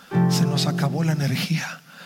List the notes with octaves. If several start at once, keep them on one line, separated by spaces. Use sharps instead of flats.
C3 F3 A3 D4 G4